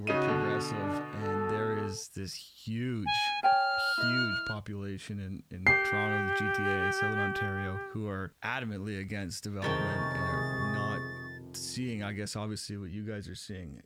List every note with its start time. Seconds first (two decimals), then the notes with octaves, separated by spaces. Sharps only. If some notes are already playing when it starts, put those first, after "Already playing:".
0.07 C#3 D#4 F#4 D#7
0.28 B2 D3
0.76 D4
1.16 A4
3.06 G#5
3.43 C#5 G5 G#5 F6
3.98 E4 D#5
5.67 G4 C7
9.62 F2 C3 D#3 G#4 G5 C#6 A6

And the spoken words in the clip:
word progressive and there is this huge huge population in, in Toronto, the GTA, Southern Ontario, who are adamantly against development and are not seeing, I guess, obviously what you guys are seeing.